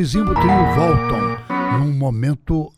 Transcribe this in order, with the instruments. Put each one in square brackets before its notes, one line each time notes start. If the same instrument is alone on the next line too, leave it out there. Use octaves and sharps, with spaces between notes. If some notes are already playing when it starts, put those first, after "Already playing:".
[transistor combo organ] D4
[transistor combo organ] E2 A#2 B5 [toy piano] A#5
[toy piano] F#5
[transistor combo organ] A#2 D6
F#3 B3 C#4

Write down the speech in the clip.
e Zimbo Trio voltam num momento